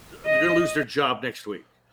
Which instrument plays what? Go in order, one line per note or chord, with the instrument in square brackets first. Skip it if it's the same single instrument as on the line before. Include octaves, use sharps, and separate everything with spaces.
[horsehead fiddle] D#5